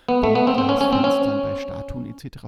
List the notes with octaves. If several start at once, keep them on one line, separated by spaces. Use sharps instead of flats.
B3
A3
B3
C4
C4
C#4
C#4
C4
C#4